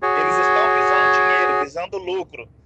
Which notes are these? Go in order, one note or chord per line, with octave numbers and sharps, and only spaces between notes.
F#4 G#4 C#5